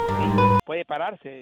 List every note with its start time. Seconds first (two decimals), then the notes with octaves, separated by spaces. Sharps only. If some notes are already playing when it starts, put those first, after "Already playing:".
Already playing: A#4
0.08 G2
0.23 G#2
0.38 B4